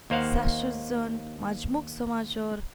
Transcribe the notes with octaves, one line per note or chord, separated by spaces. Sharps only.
D#2 A#3 C5 F5 F#5